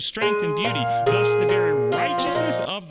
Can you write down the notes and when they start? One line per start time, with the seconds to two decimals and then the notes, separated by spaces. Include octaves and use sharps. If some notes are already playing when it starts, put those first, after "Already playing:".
0.21 G#3 G#5
0.64 A#2 F5
1.06 A#2 G#4
1.49 A#2
1.92 F3 F4
2.18 C4
2.26 C#4
2.35 A#2 D#4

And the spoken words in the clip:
strength and beauty. Thus, the very righteousness of